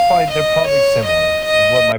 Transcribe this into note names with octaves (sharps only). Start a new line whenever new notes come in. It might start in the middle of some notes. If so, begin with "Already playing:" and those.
Already playing: F5
D#5
C#5
D#5
D#5